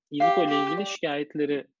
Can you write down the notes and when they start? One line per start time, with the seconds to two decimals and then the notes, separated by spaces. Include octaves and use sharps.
0.20 G4 F5
0.49 G4
0.77 D5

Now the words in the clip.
EasyCo ile ilgili şikayetleri